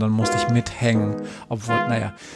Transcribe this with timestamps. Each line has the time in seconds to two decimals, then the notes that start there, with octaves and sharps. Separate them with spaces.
0.22 G#3 B3 D#4 F4 F#4 A#4
0.94 D#3 G#3 B3 D#4 G#4
1.69 D#3 G#3 B3 F4